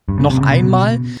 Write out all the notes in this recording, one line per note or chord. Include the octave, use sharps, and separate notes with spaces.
G2
C#3
C3
C#3
B2